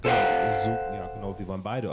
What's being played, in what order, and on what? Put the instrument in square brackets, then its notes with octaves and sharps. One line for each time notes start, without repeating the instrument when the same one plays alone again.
[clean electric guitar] A4 C5 C#5 F5 F#5